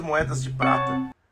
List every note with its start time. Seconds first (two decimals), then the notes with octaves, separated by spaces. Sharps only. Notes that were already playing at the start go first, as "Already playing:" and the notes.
0.20 C3
0.62 C4 C#5 F#5 A5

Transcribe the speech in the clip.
moedas de prata,